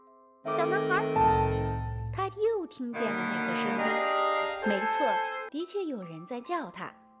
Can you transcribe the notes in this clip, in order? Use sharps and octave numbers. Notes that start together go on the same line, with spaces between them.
D#3 A3 C4 E5 D6
C2 A2 A5
B2 D3 D#3 A#3 B3 C#4
D4 G4 G#4 D#5 F5 A#5
A4 C5 G#5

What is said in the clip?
小男孩，他又听见了那个声音，没错。的确有人在叫他，